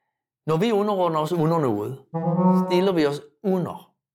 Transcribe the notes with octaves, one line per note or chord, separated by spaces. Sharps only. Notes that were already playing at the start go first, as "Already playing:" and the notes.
E3
F3
F#3